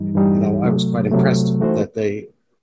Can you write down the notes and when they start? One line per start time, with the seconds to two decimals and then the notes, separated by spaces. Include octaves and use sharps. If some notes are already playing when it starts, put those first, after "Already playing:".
Already playing: G2 E3 G3 D#4
0.15 G2 E3 G3 D#4
0.63 C3 F#3 A3
1.11 C3 F#3 A3
1.60 E3 A3 D#4 F#4 C5